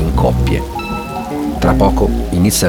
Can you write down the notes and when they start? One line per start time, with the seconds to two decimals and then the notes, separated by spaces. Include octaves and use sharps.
0.14 B1
0.79 E6
1.31 D3
1.63 C3
2.08 A#2